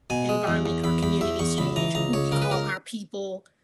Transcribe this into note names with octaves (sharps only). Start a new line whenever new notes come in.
B2 G#5
G#3
E2
E2
E2 B5
E2 B5
E2 E5
E2 C#6
C#2 B5
E3 A#5
C#2 A#5
C#2 C#5
C#3 A#4
B4
C#2 A#4